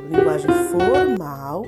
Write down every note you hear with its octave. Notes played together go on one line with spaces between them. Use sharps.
F#4
G4
F4
F#4
F#4